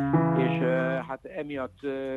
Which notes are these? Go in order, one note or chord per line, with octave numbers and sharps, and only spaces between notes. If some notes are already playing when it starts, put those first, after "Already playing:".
Already playing: C#3
E3